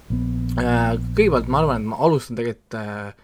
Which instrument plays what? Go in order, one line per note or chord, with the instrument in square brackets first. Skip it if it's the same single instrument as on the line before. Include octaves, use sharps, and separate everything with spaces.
[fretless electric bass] A#1 B3